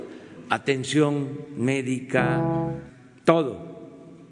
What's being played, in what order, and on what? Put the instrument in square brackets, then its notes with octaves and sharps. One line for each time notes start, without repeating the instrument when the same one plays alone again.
[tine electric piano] C#2 [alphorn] E3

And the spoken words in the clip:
atención médica, todo,